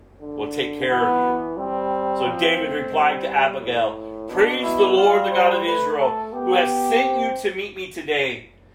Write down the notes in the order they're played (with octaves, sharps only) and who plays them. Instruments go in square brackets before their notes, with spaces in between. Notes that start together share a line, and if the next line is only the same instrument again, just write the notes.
[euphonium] D3
[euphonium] E3 [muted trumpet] B3
[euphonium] G3 [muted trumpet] C4
[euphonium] F3
A3
G3
A2
[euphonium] B2 [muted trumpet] D4
[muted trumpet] E4
[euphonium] G3 [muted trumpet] F4
[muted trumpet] C5
[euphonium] A3 [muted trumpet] B4
[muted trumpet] A4
[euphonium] B3 [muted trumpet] G4
[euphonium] C4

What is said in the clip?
will take care of you. So David replied to Abigail, Praise the Lord, the God of Israel, who has sent you to meet me today.